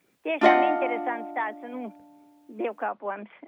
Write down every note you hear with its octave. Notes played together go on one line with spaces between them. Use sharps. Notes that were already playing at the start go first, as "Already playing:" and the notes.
D4 F4 D#5 F#5